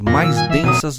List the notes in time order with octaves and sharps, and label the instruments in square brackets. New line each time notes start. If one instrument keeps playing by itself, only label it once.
[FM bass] F2 [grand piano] A#2 [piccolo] A#6
[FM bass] D#3 [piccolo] E6
[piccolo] G#5
[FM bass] E3 [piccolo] E5
[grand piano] F1 F#3 D#6 [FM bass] B2 [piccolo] D#7